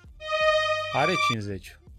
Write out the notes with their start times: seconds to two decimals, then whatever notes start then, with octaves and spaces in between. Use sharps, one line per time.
0.19 D#5
0.89 D6